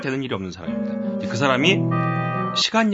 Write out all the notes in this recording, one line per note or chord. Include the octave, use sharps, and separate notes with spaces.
A#2 G#3 C#5
G3
B2 E3 B3
F2 G4 D#5
D2 F#3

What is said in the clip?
되는 일이 없는 사람입니다. 그 사람이 시간